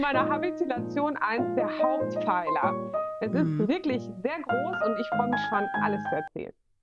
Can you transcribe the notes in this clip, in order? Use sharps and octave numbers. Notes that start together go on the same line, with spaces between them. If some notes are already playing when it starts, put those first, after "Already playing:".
A#2 F3 G#3 D#4 D#5
A#2 F3 G#3
A#2 F3 G#3 F4 F5
D#4 D#5
D#4 D#5
A#2 F3 G#3 C5
D#4 D#5
C5 C6
A#2 G3 C#5 C#6
D#5 D#6
A#2 G3
A#2 G3
A#2 G3 F5 F6
F6
D#5 D#6
G#2 D#3 G#3 F5 F6
G#5 G#6
G#6
G5 G6
G#2 D#3 G#3 G#5 G#6
G5 G6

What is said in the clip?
meiner Habilitation eins der Hauptpfeiler. Es ist mhm. wirklich sehr groß und ich freue mich schon, alles zu erzählen.